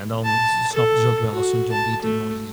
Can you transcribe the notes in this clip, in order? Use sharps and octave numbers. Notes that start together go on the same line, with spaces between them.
A5
A4
F#4
A5
A3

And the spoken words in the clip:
en dan snap je dus ook wel dat zo'n John Bean Technologies